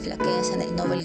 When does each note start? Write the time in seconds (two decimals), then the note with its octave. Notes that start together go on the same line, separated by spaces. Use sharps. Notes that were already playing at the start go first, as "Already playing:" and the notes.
Already playing: D#3 F#3 A3
0.20 D#3 F#3 A3 B4
0.84 C#3 F#3